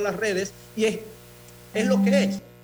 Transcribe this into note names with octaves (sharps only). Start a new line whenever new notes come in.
G3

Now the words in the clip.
las redes y es, es lo que es.